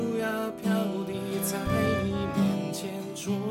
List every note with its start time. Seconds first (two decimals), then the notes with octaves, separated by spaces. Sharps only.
1.08 B2 G3 C4 D6 G#6
1.67 C#2 F#2 A2 C3 D5
2.11 D3 C#4 E5 D#6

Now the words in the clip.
呀飘地在你面前捉